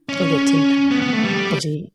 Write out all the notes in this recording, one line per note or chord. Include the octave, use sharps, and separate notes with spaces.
C#4
B3
B3
A3
G3